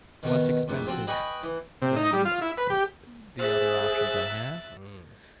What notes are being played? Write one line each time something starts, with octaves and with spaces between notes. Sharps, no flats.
B2 D#3
A#1 F2 A2
F3 C4 F#4
B4 D#5 G5 G#5 B5 C#6
E3
C3
D#4
G3
F4
E4
B4
G4
G#4 C5 E5 F#6 A6